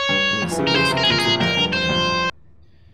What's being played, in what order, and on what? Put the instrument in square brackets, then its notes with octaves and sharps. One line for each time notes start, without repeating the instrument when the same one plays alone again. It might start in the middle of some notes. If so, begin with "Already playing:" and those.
Already playing: [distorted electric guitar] C#5
[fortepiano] G2
F2
E3
C#3
[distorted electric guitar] A#4
[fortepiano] C#3 [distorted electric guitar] C5
[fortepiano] C3
[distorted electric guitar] A#4
G#4
[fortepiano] A#2 [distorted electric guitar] A#4
[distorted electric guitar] G#4
[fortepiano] A#2
[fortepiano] F2 [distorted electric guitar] A#4
[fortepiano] G2
[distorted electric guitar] C5
[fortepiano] F2